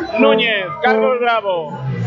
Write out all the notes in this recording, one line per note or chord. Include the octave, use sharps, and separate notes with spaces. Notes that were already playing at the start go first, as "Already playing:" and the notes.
A3
A3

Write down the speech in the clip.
Núñez, Carlos Bravo,